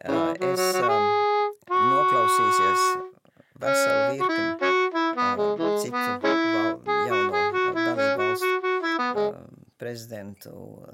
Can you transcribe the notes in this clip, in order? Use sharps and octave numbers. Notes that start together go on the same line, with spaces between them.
C#3 E3
F#3
F#3
F#3
F#4
G#4
F#4
C#4
F#4
E4
C#4 F#4
E4
B3
G#3
E3 G#3
B3
G#3 C#4 E4
G#4
F#4
G#4
F#4
E4
C#4
F#4
F#4
F#4
E4
B3
G#3